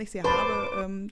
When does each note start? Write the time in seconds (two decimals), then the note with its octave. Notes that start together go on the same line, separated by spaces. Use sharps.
0.24 G#1 F2 B4 C5 A5 D6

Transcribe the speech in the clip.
ich sie habe, ähm,